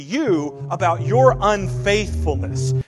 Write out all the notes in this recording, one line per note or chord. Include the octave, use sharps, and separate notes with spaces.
C#3
A#2
C3
F#1
B2
A1
D#2
F#2
C3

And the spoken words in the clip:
you about your unfaithfulness.